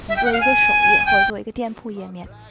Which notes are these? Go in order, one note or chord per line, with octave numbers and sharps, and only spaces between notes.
E5
G5
F#5
F5
G#5
G5